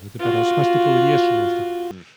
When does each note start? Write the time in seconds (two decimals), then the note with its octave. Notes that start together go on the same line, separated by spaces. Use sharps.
0.19 F4 F#4